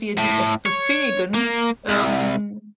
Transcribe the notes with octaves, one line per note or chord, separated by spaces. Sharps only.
A2
C#5
A#3
C2